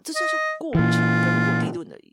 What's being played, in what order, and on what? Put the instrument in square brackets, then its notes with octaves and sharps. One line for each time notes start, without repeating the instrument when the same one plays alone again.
[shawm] D#5
[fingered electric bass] A#2 E3 [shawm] F4